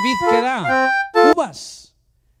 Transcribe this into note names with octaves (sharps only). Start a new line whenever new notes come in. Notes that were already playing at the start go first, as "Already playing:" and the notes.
Already playing: B5
F4
A4
F5
C4 G5
F4 A4 A5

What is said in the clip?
vid que da uvas,